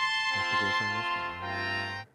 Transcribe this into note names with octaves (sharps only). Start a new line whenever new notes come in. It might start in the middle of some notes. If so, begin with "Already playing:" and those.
Already playing: A5 C6
C4 F4
A3 C4 F4
A3 C4 F4 G5 A#5